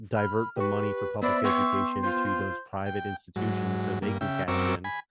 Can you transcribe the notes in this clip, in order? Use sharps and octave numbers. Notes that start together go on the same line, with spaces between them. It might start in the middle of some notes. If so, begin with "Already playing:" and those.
B5 F6
G4 B4 C#6
B3 C5 D5 E5 B5
B3 G5 C6 C#6 G6
F4 C5
G5
G#2 F#3
G2 A#3
C#3 E5 G5
F#2 C4 A#4 C#6 D6 E6
G#5 B5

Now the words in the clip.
divert the money for public education to those private institutions so they can cash in